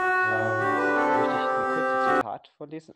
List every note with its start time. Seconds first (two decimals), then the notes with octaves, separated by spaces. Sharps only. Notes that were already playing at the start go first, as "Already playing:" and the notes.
Already playing: F#4
0.23 A2
0.59 D3 G4
0.77 B4
0.95 C4 A4
1.14 G4
1.32 C4
1.69 C4
2.05 D3 F#4